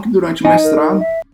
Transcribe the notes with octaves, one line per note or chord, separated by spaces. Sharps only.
D#4 G#5
A#4
E5